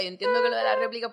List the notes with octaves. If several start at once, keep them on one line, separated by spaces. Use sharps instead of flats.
B4
C5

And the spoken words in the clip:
yo entiendo que lo de la réplica